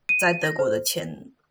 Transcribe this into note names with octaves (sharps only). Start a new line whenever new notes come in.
D#7
A#6
C5